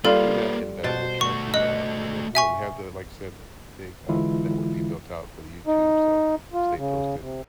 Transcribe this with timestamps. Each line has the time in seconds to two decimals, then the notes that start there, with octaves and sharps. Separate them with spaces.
0.05 G3 A#3 F4 A4 B4
0.84 B2 C5 A5
1.21 A3 F#4 C#6
1.54 D#5 F#5
2.35 E5 G#5 C#6
4.08 D3 E3 G#3 E4 F4
5.67 D#4
6.54 F4
6.78 C#3
7.21 C3